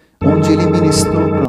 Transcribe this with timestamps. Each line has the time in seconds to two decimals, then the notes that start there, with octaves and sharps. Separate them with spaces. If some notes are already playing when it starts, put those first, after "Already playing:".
0.21 F#2 D#3 G#3 A4
1.06 F#2 D#3 G#3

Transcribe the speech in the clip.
onde ele ministrou para